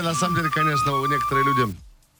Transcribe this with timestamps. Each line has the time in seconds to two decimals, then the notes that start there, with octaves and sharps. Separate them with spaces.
0.13 D6
0.43 D#6
0.51 D6
0.58 D#6
0.73 D#6
0.92 C#6
1.03 D6
1.32 C#6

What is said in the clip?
на самом деле, конечно, некоторые люди